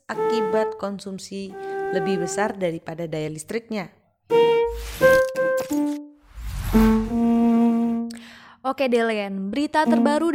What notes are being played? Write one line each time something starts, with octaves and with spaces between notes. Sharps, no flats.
A4
G4
A#4
C5
C5
D4
A3
A#3
A#3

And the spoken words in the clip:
akibat konsumsi lebih besar daripada daya listriknya. Oke Delian, berita terbaru